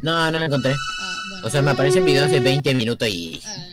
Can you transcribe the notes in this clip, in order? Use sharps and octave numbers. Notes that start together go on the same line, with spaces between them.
E6 F#6
F#4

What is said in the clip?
No, no lo encontré. Ah, bueno. O sea, me aparecen videos de 20 minutos y Ah.